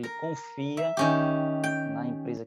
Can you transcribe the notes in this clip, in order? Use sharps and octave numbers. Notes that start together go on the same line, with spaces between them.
A#4
E5
D#3 C#4 G4
G5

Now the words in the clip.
ele confia na empresa